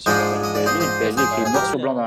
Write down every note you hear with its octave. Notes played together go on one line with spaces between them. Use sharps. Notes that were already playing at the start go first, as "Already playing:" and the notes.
G#2 F3 G#3 D4 C5 D#5
D#5
D5
C5 D#5
C5 D#5
G#4 C5
G#4
G4 A#4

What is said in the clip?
supporters du PSG. Et le PSG écrit noir sur blanc dans hein.